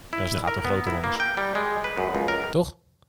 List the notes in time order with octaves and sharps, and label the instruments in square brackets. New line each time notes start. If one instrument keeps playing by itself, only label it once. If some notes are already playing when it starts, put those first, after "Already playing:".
[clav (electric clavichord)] E4
A#4
B3
E4
A#3
G5
G3
G#3
B4
F#2
C#2
A#4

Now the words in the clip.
Als het Ja. gaat om grote rondes. Toch?